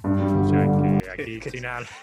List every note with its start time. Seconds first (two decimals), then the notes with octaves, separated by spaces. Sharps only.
0.04 G2
0.20 G3
0.34 G1
0.49 D3
0.64 G2
0.79 G3